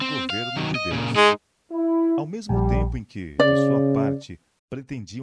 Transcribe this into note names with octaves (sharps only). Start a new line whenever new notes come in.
C4
F5
D#3 F#3
D#5
A#2 C#3
G#3 D#4 G#4
E4
A#1 G3
C#3 D5